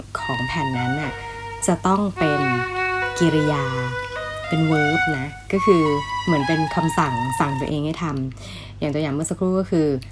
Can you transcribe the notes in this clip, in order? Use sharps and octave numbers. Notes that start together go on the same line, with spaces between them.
A#5
F#5
A#4
F#4
F#4
B4
D#5
F5
F#5
C#6
B5
G#5
A#5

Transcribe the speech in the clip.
ของแผ่นนั้นน่ะจะต้องเป็นกิริยา เป็น verb นะ ก็คือ เหมือนเป็นคำสั่งสั่งตัวเองให้ทำอย่างตัวอย่างเมื่อสักครู่ก็คือ